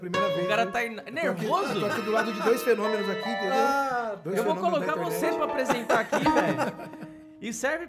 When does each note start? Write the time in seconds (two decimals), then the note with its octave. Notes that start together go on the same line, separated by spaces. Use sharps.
0.14 C#5
1.57 D#4 E6
1.91 F4 G4
2.84 A4 D#5 E5 A#5 B5
3.23 D5 F5 G5
4.82 A#4 C5
5.06 A4
5.22 D#4 F4 G#4 A4 E5
5.49 D5 A5
6.26 D#4 A#5